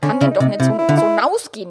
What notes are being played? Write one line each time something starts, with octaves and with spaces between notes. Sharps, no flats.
D3 C#4
C#3 E4
D#4
C3
C3 E4
E4
D3
E4